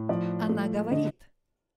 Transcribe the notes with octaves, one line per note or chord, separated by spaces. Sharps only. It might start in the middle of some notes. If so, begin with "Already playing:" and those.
Already playing: A2
F3 D5
A3
D3 D#5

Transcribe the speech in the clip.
Она говорит,